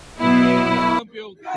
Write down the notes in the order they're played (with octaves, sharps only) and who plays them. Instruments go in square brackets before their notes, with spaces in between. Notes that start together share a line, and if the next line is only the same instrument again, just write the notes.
[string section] B2 F#3 B3 E4